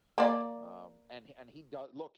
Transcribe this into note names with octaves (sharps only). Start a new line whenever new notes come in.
A#3 D5